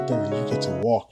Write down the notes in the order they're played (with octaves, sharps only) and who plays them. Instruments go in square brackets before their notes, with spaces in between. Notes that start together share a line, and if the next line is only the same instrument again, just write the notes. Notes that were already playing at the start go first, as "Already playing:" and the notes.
Already playing: [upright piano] C#3 F#4 [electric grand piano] E5 F#5
[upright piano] D#4 [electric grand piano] D#5
[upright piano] G#3 [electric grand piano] C#5
[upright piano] C#3 [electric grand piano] B4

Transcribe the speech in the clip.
thing. You get to walk,